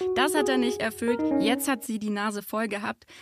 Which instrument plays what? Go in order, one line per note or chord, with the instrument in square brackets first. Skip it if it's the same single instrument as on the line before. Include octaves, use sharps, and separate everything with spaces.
[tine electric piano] F#4
G#4
A#4
D#4
C#4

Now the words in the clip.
Das hat er nicht erfüllt. Jetzt hat sie die Nase voll gehabt.